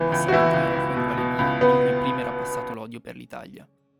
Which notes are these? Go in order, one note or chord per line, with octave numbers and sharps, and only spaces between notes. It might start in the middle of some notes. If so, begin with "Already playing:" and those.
Already playing: C#2 E3 B3
C#2
F#4
E3 E4
C#2
C#2
B2
B2
C#2
C#2 B3